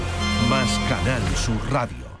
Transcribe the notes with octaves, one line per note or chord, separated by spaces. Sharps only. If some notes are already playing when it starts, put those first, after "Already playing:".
G#3 C6 D6